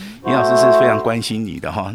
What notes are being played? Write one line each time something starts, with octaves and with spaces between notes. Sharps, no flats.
A3 E4 F#4 C5